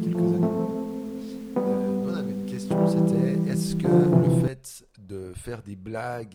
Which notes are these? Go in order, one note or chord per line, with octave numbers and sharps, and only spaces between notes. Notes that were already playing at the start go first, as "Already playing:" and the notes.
Already playing: E3 F3 G3 A3
F3 A3
A3 C4
G3 B3
E3 G3
D3 F3
C3 E3